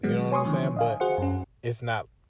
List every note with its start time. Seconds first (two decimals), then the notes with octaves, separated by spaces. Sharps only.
0.03 D#3 F#3 G#3 B3
0.31 C#5 G#5 C6 C#6 D#6
0.45 D3 D#3 F3
0.77 D#5 F5 G#5
1.00 F#4 G#4 C5 F#5 C#7
1.18 F#2 C#4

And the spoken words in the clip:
You know what I'm saying? But it's not